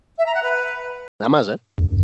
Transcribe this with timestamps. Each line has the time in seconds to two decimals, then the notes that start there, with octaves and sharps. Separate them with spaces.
0.18 E5
0.26 A#5
0.34 F#5
0.42 B4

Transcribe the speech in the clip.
Nada más, ¿eh?